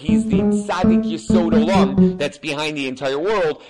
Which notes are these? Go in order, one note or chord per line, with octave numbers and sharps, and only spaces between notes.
A3
G3
G#3
A3
A3
A3
G3
F#3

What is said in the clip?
He's the Tzaddik Yesod Olam that's behind the entire world.